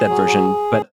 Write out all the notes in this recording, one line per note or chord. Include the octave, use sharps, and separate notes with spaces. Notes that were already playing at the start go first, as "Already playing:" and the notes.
Already playing: G#4
F#3
F#3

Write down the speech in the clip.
that version, but